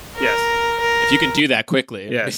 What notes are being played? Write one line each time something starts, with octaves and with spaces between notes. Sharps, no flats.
A#4
A#4